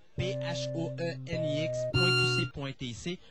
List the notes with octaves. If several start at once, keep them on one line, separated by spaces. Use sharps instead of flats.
C3 D5
B2 D#5
B2 D4 F#4 F6